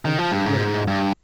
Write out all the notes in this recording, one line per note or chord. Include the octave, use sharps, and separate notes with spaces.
D#3
F3
G2
G#2
G2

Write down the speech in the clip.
ont également